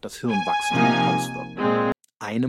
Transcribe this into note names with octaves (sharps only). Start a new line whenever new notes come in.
G#5
C3 F3 A#3 D#4
A#2 G#3 C4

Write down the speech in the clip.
das Hirnwachstum auswirken. Eine